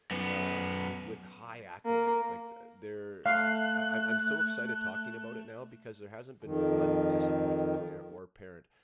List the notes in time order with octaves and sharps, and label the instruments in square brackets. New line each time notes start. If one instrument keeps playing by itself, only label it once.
[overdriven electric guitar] F#2 B3
[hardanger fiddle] A#3
[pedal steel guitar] A3 [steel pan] F5 [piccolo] F#6
[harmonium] F2 D#3